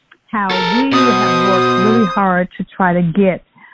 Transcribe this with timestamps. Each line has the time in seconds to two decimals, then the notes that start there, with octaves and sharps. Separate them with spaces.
0.51 A4 A#4
0.92 B2 C5 D#6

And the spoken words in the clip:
how we have worked really hard to try to get